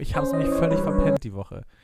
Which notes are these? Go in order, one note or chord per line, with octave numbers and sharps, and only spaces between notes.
C#4 C5
D#5
E3
C#5
G2 B4
C#5
C#4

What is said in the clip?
Ich habe es mich völlig verpennt die Woche.